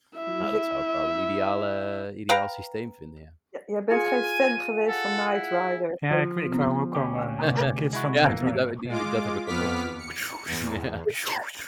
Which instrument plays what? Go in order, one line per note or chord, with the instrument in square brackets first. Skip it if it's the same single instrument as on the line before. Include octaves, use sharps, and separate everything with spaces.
[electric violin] E4 E5
[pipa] B4 F5 G5 A#5
[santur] F4 G#4 [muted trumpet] G#5 [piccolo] C#7
[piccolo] D#7
[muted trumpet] A4 [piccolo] F#5
[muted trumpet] E4
[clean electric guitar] F3 [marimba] F4
[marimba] B3
[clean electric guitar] D2 C#4 G4
[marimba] C3
[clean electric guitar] G#3 E4 F#4
F2 E3 A#3
[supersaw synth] G#3 F4 D6
F2 B3 D6 F6 B6
C#7
E2